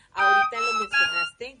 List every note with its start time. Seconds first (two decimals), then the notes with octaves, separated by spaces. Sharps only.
0.19 G5 D#6
0.56 E6
0.93 G#5 F6